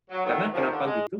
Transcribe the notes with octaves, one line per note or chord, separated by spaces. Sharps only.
F#3
D#3 F#3 A3 B3
D#2 F3
D3
G#3